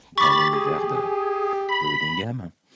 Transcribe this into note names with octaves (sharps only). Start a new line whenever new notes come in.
G4 B5 C#6 D6 A6
G#4
B5